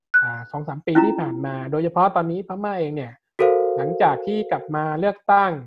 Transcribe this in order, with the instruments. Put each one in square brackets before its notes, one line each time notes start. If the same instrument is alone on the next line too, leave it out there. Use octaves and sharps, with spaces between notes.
[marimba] F#6
[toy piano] C#4 E4 F4 A#5
[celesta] F#4 A4 A#4 C5 F5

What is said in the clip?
สองสามปีที่ผ่านมา โดยเฉพาะตอนนี้พม่าเองเนี่ยหลังจากที่กลับมาเลือกตั้ง